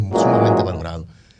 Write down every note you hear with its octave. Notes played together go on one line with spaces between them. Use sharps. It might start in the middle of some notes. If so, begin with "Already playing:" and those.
F#2 A#2 E3 F#3 G#3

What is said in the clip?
es sumamente valorado.